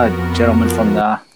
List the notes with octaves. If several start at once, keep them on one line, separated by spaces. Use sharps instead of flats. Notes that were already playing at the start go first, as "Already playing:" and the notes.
Already playing: F2 B3 F#4 A#4
F2
F3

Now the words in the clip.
A gentleman from the